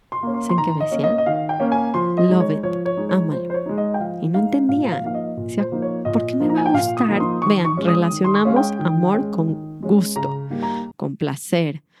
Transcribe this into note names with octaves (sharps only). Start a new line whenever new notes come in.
C6
A#3 C#4
C6
C6
D#3 A#5
D#5
A#3 C#4
D#5
D#5
D#3 F5
G5
A#3 C#4
G#5
F3 C6
D#5
G#3 D#4
C#5
F3 C#5
C#5
G#3 D#4
C#5
F3 C5
C5
C#5
G#3 D#4
D#5
G5
F3 F5
G#3 D#4 F5
A#2 F5
F5
F3 A#3 D#4 F5
D#5
A#2
C5
F3 A#3 D#4
C#5
A#2 D#5
F3 A#3 D#4
A#5
G#5
G5
A#2 F5
D#6
F3 A#3 D#4
C6
D#3 C#6
C#6
G#3 C#4
D#6
D#3
C6
C#6
G#3 C#4 F5
G5
D#3
G#3 C#4
D#3
G#3 C#4
C#3 A#5
G3 A#3 D#4
A#5